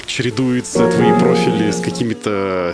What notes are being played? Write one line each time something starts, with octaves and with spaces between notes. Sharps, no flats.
F3 A#3 F#4 A#4 C#5
C3 F#3 G#4
F3 A#3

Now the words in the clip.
чередуются твои профили с какими-то